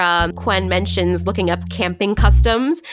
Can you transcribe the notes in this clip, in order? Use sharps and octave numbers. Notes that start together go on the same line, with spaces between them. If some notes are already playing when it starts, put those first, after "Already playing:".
F2
B1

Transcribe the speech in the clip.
um, Quen mentions looking up camping customs.